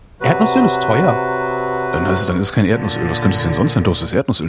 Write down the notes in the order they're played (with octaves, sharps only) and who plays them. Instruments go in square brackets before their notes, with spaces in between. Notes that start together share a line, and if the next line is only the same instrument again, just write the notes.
[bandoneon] C3 F#3 F#4 B4
[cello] A#2 D3